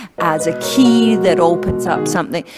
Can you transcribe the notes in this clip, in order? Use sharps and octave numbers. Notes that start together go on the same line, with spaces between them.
G#3 B4 D#5
B4 D#5
B2
A#4 C#5
B2
F#4 A#4
G#3
G#3
B2
F#4
D#3 G#4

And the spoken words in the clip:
as a key that opens up something.